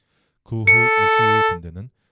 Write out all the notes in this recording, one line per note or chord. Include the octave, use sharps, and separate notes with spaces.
A4 C#7